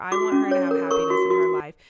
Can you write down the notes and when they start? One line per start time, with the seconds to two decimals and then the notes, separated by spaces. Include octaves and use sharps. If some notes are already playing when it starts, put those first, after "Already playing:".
0.12 F#4 D6
0.32 C#4
0.51 C#5
0.71 A#4
0.91 A#4 C#6
1.10 F#4
1.30 F#4